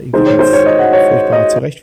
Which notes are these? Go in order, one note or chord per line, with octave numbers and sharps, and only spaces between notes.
G#2 D#3 G#3 C5
C#5
C5
C#5
D#5
F#5
C#5
D#5